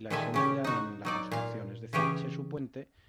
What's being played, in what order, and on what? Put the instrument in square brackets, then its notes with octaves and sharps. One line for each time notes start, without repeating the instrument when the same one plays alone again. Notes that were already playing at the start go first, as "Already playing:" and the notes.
[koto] A#2 D#3 G#3 A4 E5 G#5
C#3 C#4 G4
D#4 F#4
F#3 D#4 D5
A#2 F5
C#3 E3 C#4 G4 G#4